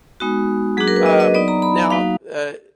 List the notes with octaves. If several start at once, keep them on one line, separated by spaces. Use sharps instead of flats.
G#3 B3 D#4 F#4
F#3 A#3 D4 F#4 G#4
A#4
B4
D#5
D#5
F#3 B3 D#4 D5
A#5
B5
F#3 A#3 D#4 F#4 F5